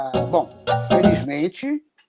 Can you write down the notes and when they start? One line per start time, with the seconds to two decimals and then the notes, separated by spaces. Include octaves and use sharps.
0.14 B2 F#3 C#4
0.67 A#4 B4 D5 F#5 G5 A#5
0.91 C3 F#3 G3 C#4 D#4 G4
1.03 C2 F2 A#2 G#3 F#5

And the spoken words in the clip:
bom, felizmente,